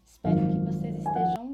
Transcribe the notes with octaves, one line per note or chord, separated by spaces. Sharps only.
G#1 F#2 F3 F5
G#5
F3 F#5